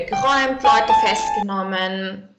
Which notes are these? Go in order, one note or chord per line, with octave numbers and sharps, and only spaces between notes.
G5
G#5
A5